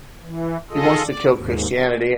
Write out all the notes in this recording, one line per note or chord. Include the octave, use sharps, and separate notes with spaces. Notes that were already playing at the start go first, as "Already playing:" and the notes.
E3
F4 G#4 A4 D#5
D5
D#2 G#2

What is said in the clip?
He wants to kill Christianity.